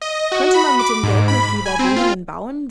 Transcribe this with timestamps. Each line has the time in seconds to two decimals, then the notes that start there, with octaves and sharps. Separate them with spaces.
0.01 D#5
0.32 F#4
0.54 B5
0.79 D6
1.03 G#2
1.28 B5
1.66 G#5
1.79 C4
1.96 F4